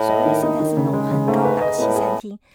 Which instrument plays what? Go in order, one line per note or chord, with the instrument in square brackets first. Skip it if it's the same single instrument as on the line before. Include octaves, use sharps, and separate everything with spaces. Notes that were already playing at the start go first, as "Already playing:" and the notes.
Already playing: [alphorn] A2
[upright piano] D#5
D#3
D#4
D#3
C#3
G#3
C#3
[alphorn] G#2 [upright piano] A3
[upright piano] B4
D#5
[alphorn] A2 [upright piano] B3
[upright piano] G#4